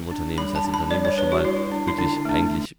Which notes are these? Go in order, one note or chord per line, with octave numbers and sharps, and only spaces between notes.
D4
G3 B5
A5
D4
B5
G3 D5
C#5
D4 B4
F#4
G3 E4
D4
E4
D3 D4
A3 D4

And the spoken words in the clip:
im Unternehmen. Das heißt, ein Unternehmen muss schon mal wirklich eigentlich